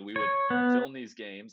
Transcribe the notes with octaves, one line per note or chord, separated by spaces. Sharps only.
C#5
B3